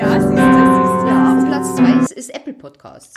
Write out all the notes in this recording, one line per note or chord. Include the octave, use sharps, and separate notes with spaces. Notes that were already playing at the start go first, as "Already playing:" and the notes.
Already playing: E2 A2 D3 G3 A3 B3 D4 F#4
F#2 F#3 C4 G4 C5
F#3 C4 G4
C3 E3 B3 E4